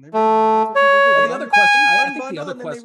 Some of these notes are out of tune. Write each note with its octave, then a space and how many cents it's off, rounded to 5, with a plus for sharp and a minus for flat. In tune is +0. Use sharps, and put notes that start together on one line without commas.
A3 -5
C#5 +10
G#5 -15